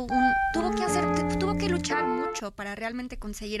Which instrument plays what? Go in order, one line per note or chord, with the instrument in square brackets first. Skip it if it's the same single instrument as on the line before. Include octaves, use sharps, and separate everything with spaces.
[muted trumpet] G5
[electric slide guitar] A3 [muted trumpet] G#4
[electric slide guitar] F2 D4
[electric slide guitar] F4 [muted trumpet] A4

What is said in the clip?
un, tuvo que hacer, tuvo que luchar mucho para realmente conseguir.